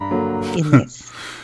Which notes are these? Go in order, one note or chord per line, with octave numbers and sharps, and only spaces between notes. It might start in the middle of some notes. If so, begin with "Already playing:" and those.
Already playing: G2 A#5 B5
D3 F#3 A#3